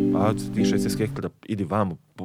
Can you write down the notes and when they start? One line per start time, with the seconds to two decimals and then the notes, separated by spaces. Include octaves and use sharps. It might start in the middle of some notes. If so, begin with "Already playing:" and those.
Already playing: B2 G3 B3 D4 G4
0.22 B2
0.57 G3 B3 D4 G4
0.93 C#3